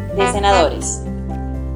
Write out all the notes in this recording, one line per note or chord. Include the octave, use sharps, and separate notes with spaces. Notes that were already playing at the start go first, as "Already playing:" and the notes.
B3
B3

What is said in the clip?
de senadores.